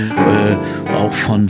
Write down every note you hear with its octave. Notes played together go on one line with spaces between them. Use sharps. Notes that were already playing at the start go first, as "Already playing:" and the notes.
D4
G2 D3 F3 A#3 C#4
D4
E4
C3 D#3 G3 B3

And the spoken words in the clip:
äh, auch von,